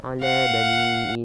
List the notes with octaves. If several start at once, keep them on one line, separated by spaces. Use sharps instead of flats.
F5 F#5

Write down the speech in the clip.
على بني